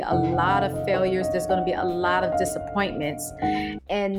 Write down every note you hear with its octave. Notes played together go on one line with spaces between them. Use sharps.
F2 C3 D#3 F#5
F#5
F#5
F5
D#5
C#5
D#5
F#5
F#5
D#5
D#5
F5
D#2 D#3 G#3 F#5